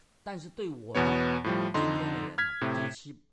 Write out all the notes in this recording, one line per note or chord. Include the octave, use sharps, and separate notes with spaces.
E2 B2 B3 C#5
A2 F3 G3
F2 D3 D#4 C6
F6 G#6 B6
A2 C3